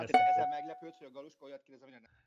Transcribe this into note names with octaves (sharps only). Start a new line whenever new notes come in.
F#5